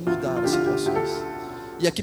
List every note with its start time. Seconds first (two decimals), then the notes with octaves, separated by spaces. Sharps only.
0.07 D2 F4
0.26 F3
0.36 F4
0.45 D3 G4
0.53 F4
0.66 D2 G4
0.86 D2 G4
0.96 A4